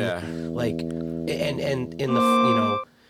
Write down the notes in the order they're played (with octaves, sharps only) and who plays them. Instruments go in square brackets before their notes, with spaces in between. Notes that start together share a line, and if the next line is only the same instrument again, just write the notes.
[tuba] E2
[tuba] A#3 [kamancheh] C5 D6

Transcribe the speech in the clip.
Yeah. Like and and in the you know